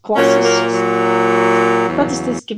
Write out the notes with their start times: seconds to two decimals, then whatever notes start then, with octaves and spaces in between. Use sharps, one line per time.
0.15 A#2 F#3 C#4
0.45 A#3
0.73 F#3
1.88 E2 C#3 F#3